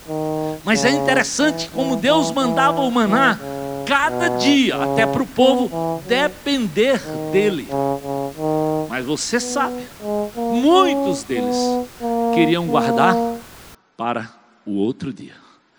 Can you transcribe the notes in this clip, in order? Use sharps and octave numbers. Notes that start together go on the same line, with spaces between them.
D#3
C#3
E3
E3
E3
E3
E3
C#3
B2
C#3
B3
E3
F#3
D#3
C#3
C#3
D#3
B3
G#3
A#3
C#4
B3
A#3
A#3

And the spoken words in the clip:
Mas é interessante como Deus mandava o maná cada dia, até para o povo depender dele. Mas você sabe, muitos deles queriam guardar para o outro dia.